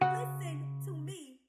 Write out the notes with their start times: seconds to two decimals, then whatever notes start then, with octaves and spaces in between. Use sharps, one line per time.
0.01 C#3 F#4 F#5